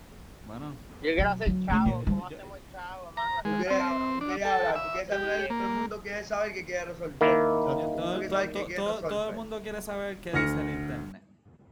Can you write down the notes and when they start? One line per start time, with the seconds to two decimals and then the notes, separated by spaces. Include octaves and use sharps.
1.18 B2 F#3
1.47 F#3
1.69 B1 A3
1.86 A#2
2.07 E3 G3
3.17 A#5
3.45 G#3
3.70 C4
4.21 D4
4.45 A4
4.76 E5
5.12 G4
5.50 A#3
7.21 D#3 A#3 E4
10.33 D2 F6 A#6 C#7